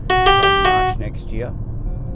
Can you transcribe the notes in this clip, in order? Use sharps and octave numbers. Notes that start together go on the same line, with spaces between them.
F#4
G4
G4
F#4